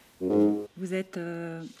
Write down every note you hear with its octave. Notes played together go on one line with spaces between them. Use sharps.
F#2
G#2